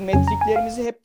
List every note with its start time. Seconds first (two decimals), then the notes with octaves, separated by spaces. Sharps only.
0.13 F2 C#3 F#3 C#4 G#5
0.28 A#5
0.41 G#5
0.56 F5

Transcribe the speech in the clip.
metriklerimizi hep